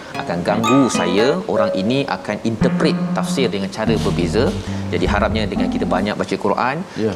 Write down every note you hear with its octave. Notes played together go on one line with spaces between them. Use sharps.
C#3 G#5
F3 B3
C#4 F#4 A5 D6 D#6 D#7
A3 C4 B4 D#5 B5
G#3 C#4 G#4 D5
C#5 D#5
F3 F#3
E1 D#3 A#3
F#1 G2
G2
G1 C#2 G3 G#3
F1 E2 G#2
F1 A3 B3 C4